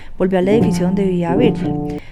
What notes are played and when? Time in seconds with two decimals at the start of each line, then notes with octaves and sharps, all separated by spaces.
0.42 C3
0.51 D3
0.60 F3
1.28 C3
1.35 D3
1.44 F3
1.64 D3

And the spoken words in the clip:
Volvió al edificio donde vivía Virgil.